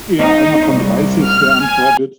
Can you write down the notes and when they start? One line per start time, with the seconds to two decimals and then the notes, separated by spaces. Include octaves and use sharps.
0.20 D#4
0.71 C2
1.28 F6
1.64 G#5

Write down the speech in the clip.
eher einer von 30, der antwortet,